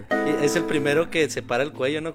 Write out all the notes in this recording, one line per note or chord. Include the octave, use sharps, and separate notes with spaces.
G#3 C4 E4 A4 D#5 F#5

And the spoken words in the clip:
y es el primero que se para el cuello, ¿no?